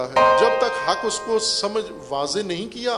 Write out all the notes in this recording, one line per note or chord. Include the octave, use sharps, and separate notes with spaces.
C5 D#5 G5 A#5 C6